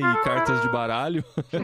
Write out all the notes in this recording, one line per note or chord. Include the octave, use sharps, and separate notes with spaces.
F4
A4
C#5
E4
A#4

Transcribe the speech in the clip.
E cartas de baralho,